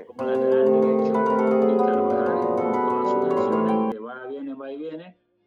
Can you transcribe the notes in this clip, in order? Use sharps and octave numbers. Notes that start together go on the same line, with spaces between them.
C3
C3
A3
D#3
D#3
D#3
A3 B4
C3 A#4
A4
A3 G#4
F#3 G#4
B3
F#2
A#2
F3
A#2
B2 A4
B2 B4
B2
G3
E3
C#5
A2 C5
E3 C#5
G#3 G5